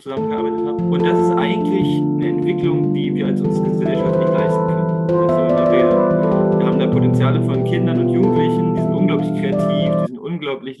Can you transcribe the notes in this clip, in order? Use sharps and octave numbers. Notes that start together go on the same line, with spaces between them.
A3 A4
F4
F4
F3
F4 A4
F4
A3
D4
D3
B3
F4
F4
D3 F4
G3
B3
G3
E3 A4
G4
E3 A4
E4 E5
B4
C5
E3 B4
C5
E4 B4
A4
E3 B4
E3
E3
F4 C5
B3 E5
B3 D5
E5
F4 D5
C5
G3 B4
E3
A4
G3 G4
E3 A4
B3 A4
B2
B2
E4
B3 G4
E4
B3 F4
E4
A4
E3 A4
G3
E3 E5
D4
G3 F5
G3
D5
E3 E5
E3 C5
D5